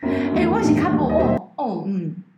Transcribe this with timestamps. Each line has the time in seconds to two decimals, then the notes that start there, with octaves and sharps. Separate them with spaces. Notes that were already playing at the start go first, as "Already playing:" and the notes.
0.03 G1 F#2 F#3
0.32 E2 D#3 F#3 A3
0.61 A1 G2 D#3 G3
0.90 D#2 D#3 G3
1.09 D#5
1.19 B2 G3 C5 E5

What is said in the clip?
哎、欸，我一起看不哦哦嗯，